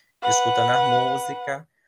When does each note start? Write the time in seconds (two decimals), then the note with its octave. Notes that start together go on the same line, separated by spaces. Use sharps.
0.22 B4 F#5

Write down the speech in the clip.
escutando a música.